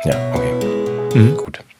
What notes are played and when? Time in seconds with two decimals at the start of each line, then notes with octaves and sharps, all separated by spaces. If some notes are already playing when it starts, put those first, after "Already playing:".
Already playing: E5
0.11 B2 C#5
0.35 E4 B4
0.61 G#3 G#4
0.86 B2
0.98 G#4
1.11 B3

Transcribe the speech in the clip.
Ja, okay. Mhm. Gut.